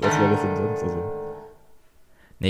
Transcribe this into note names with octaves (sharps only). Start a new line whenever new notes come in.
G#2 D3 D#3 A3